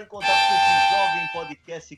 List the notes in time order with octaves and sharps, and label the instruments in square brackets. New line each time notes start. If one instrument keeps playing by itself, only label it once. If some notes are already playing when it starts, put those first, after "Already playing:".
[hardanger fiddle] G5 A5